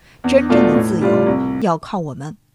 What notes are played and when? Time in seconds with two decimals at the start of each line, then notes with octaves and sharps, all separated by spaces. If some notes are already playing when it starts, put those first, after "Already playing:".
0.24 E2
0.49 B2 A3 D4 F4
0.75 A2
1.01 G3 D4 F4
1.26 C2